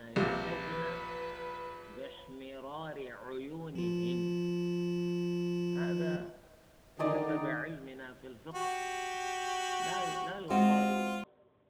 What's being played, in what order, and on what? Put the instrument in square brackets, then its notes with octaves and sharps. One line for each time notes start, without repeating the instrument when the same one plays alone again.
[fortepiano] A#1 C3 [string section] B4
[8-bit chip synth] F3 F4
[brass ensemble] D3 D#3 [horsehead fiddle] D#4 [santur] D5 D#5 G#5
[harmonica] F#4 G4
[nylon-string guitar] G#3 C4 F#4 [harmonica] F4